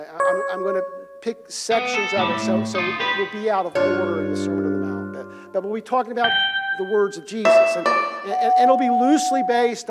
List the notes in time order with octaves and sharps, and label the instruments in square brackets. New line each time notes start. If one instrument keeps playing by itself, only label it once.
[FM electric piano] C#5
[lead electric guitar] B3
A4
A2 G3
A2
D#4 F4
G4 B4
[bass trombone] G2 [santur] D4 F4 [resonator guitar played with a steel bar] C#5
[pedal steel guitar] G5
[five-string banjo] E5
D5
[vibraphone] F#5